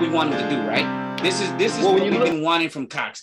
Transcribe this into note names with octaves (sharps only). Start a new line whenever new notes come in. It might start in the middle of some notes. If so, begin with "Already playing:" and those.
Already playing: A#2 F3 C4 F4
D3 F3 G#3 D4
C3 G3 C4
C3 F3 G#3
D3 F3 C4 F4
D#3 G3 C4 F4